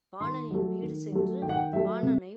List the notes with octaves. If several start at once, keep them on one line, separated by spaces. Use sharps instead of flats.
D#3 C6
F#3 A3
D#3
F#3 A3
D#3 G5
F#5
G5
F#3 A3 E5
C3